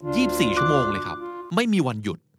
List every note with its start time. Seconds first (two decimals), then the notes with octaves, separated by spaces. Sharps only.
0.01 D2 D4 F4
0.57 D6 F#6
1.18 F4